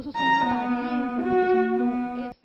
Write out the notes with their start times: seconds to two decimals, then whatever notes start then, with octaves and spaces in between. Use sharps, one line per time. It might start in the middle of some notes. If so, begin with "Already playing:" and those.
0.16 A#5
0.45 B3
1.22 F#4
1.76 B3